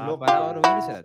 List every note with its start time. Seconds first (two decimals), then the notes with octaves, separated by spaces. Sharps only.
0.28 F4 G4
0.64 E4 F#4